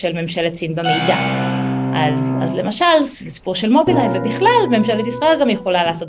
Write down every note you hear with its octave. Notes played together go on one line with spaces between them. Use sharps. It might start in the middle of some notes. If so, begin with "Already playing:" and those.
C2 F#5
B2 B3 C#4 F4 A#4 B4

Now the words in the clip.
של ממשלת סין במידע. אז, אז למשל, סיפור של מובילאיי, ובכלל ממשלת ישראל גם יכולה לעשות